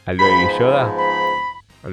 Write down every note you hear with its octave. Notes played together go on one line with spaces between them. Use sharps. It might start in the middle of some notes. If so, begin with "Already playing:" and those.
G#2 F3 B3 B5
B5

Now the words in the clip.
al Baby Yoda. Al